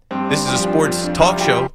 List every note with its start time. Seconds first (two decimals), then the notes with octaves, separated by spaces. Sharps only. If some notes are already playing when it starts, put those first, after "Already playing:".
0.11 G2 C4
0.29 D4
0.48 F3 G4
0.66 D4
0.85 F2 F4
1.04 D4
1.22 C3 G3 F4
1.41 G4